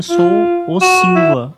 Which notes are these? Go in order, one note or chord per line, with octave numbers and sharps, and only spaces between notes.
F4
F#4
E4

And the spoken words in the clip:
Sou o Silva.